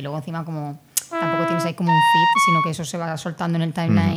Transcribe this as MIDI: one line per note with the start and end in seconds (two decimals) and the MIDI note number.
1.13 1.66 64
1.88 2.31 82
2.35 2.64 85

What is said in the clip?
Y luego encima como tampoco tienes ahí como un feed, sino que eso se va soltando en el timeline